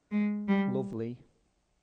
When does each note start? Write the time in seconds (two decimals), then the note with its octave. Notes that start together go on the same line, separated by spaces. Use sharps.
0.11 G#3
0.48 G3